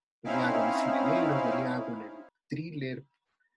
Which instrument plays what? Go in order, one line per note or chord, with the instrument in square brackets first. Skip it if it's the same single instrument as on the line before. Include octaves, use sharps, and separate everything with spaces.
[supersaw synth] C4 C#4 D#4 E4 F5